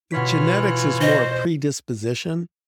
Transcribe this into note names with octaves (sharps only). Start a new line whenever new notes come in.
B2 E3 F4 C#5 B6
C5 D#5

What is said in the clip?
Genetics is more a predisposition,